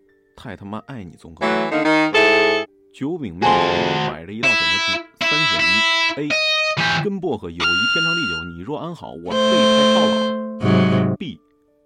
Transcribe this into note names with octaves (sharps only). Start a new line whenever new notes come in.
E3 F#3 A3
D3 D#3 A#3 D#4
D#3 D#4
G#2 E4 G#4 A4
F2 F#4 G#4 C5 A5 C6
E4
E4
E4
D#5
E3 G4
F6
A3 C5
G#2 C3 F#3